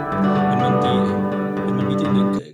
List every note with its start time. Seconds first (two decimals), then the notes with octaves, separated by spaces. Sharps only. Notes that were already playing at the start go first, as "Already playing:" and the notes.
Already playing: D3 E4 G4
0.12 G2
0.24 D4 F#4
0.35 D3
0.59 G2 B3 D4
0.84 G2
1.09 G2
1.32 D3
1.57 G2
1.81 G2
2.05 G2